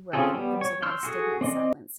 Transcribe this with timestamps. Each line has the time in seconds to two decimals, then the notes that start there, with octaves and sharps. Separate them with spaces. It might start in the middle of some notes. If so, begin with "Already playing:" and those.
0.13 C4 C#4 F4 G#4 A4
0.34 G3 B3
0.61 C#5
0.82 C6 E6 F6 G6
1.03 F#4 G#4 A4
1.41 C4 D5 D#5